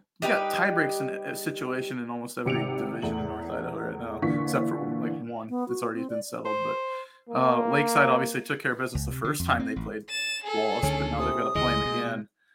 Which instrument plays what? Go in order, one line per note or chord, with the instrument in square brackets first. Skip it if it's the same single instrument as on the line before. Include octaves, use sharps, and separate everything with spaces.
[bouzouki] G3 D#4 G4 B4
[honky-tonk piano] G#1 C3 C#7 D7 F7
E2 A3 F#7
A#2 D3 E3 F4 C#6 B6
[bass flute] B3
F#4
C4
D5
[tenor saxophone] C5
[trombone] A#3
[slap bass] C#2
C3
D3
F2
C4
A1
[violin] A6 E7
G#4 A4
[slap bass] D2 D3 D#3 [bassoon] C#4
[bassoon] C3 [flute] D#6
[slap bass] C#2 E3 [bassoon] G#3 [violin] D#5
[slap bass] B2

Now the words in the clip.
we got tie breaks in a situation in almost every division in North Idaho right now, except for like one that's already been settled. But uh, Lakeside obviously took care of business the first time they played Wallace, but now they've got to play him again.